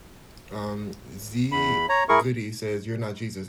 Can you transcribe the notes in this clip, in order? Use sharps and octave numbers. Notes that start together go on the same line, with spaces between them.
E2 B5
C#5 A#5
E4 G#4 A#4 C#6